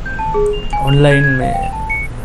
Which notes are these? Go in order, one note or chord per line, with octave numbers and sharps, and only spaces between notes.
G6
A5
G#4
F7
G#5
F7
G#6
G#6
F5
G5
A5
C#7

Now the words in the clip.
ඔන්ලයින් මේ